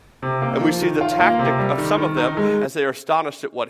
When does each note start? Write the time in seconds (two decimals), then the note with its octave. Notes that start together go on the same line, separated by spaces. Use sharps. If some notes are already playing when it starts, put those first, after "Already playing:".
0.22 C3
0.42 A#3
0.61 F3
0.80 D#3
1.01 F4
1.20 A#3
1.39 C3
1.59 G3
1.78 D#3
1.98 D#3
2.17 D#4
2.37 G#3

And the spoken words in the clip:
And we see the tactic of some of them as they are astonished at what